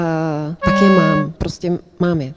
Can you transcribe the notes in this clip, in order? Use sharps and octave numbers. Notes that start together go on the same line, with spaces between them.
G3 C#5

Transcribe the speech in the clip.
tak je mám, prostě mám je.